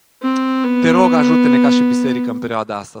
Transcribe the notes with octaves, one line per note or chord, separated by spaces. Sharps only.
C4
B3